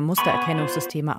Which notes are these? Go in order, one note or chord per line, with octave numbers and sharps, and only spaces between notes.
B3 G#4 G#5 B5 C#6
F4 C5